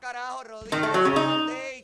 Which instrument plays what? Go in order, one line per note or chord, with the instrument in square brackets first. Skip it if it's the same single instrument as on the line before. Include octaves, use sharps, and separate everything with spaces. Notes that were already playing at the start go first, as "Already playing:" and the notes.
[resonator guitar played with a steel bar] D#3
A3
F#3
C#3
D#4